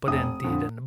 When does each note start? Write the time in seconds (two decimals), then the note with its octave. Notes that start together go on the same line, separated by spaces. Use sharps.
0.08 F1 D#6
0.44 F2 D3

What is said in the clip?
på den tiden,